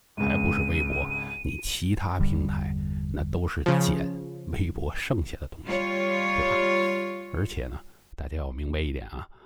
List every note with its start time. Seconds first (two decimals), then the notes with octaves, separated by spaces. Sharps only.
0.17 G#1 C#2 D#7
2.18 G1 E2 D3 G3
3.66 C#3 F3
5.65 G3 F4 C#5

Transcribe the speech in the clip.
还不是微博？你其他平台那都是捡微博剩下的东西，对吧？而且呢，大家要明白一点啊，